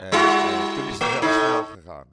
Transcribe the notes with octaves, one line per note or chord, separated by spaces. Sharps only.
G3 E4 F#4
A3
A2 D#4